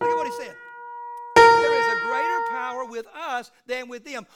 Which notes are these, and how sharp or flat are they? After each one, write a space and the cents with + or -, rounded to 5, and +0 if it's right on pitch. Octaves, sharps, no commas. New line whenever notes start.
A#4 +40
A#4 -15